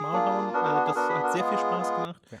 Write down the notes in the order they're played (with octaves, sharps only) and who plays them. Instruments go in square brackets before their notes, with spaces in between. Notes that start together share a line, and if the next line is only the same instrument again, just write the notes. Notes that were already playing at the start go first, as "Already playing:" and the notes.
Already playing: [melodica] G#4
A#3 D4 F4
B3 D4 F#4 A#4
F#4 A#4
F#4
G#4
B3 D4 F#4 A#4
G#4 B4
F#4 A#4
G#3 B3 F4 G#4
G#3 B3 F4